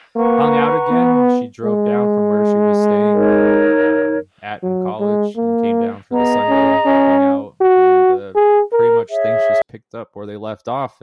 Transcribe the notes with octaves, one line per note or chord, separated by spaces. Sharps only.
A#3 B4 F#5 A#5 C#6
B3
G#3
D#4 A#4 C#5
F#3
G#3
A#3
B3 G#4 D#5 A#5
C#4
C#4
F#4
G#4
A#4
G#4 C#5 E5